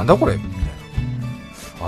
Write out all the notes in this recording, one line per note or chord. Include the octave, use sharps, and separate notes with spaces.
B2
G#2
F#2
D#3
B2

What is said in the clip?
なんだこれ？みたいな。